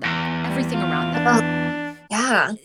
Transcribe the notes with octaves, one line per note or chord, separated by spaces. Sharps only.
E2
G3
F4
D4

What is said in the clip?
them everything around them. Uh-huh yeah.